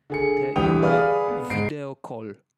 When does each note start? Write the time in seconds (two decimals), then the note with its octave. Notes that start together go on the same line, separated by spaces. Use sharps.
0.10 D3 G#4 C#7
0.56 D2 E3 G3 G5 D#6 F7
0.82 G#4 B4 D5 F5 D#6 F6
1.28 B3
1.50 G#2 C7 D7